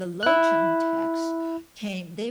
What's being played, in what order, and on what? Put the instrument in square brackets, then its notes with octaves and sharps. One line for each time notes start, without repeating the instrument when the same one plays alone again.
[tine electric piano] E4 F#6